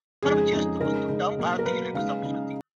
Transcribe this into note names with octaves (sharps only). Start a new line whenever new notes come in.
F2 C#3 G#3 D#4 G#4
F2 C#3 G#3 D#4
C#3 G#3 D#4 A#4
C#3 G#3 D#4
B2 F#3 A#3
A#4
B2 F#3 A#3 B4
C#3 G#3 D#4 F5
C#3 G#3 D#4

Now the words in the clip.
మనం చేస్తూ వస్తుంటాం భారతీయుల యొక్క సంస్కృతి